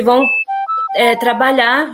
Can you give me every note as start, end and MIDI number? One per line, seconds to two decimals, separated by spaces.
0.21 0.42 100
0.48 0.67 79
0.68 0.86 88
0.89 0.97 79
1.01 1.11 83
1.16 1.42 82